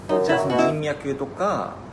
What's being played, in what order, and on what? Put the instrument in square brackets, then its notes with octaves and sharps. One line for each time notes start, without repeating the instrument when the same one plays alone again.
[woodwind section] F#2 [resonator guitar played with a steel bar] D#4
[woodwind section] D#3 [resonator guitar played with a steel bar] E4
[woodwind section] F#3
[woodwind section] B2 [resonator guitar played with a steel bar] F#4
[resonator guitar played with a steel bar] E4